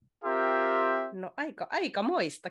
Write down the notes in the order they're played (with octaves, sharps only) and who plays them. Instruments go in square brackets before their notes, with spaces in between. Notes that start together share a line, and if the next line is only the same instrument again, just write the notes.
[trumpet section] C4 F4 G4 A#4 E5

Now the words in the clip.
No aika, aika moista.